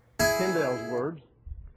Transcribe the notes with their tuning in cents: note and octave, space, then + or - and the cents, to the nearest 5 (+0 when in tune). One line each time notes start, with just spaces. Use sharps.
E4 +0 G#4 +10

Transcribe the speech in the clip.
Tyndale's words.